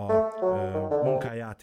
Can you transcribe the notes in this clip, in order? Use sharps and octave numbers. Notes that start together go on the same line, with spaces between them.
A3
F#3
D#3
D3
C3